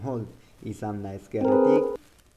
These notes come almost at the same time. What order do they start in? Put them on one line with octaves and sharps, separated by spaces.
C4 A#4 G#4 B4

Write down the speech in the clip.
Holt izan da ezkerretik,